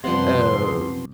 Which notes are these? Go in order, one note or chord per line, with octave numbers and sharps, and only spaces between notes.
F#2 C3 F3 G3 B3 C4 F#5 C6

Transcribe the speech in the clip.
Euh,